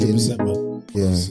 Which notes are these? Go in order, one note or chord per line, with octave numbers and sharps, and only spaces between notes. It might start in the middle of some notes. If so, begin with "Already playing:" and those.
Already playing: B2 G#3 B3 D#4 G#4
B2 G#3 B3 D#4 G#4